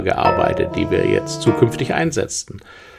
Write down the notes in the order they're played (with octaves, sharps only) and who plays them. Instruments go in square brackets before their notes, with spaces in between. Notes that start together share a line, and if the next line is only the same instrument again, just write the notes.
[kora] F3 [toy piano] A#4 D#5 A#5 [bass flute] C#5
[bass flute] D3 [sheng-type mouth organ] E4
[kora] D#3 A#3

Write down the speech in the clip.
gearbeitet, die wir jetzt zukünftig einsetzen